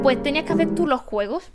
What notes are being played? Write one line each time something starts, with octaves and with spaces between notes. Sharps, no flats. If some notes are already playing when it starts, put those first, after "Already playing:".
Already playing: C#3 G3 A#3
G#2 E3 G3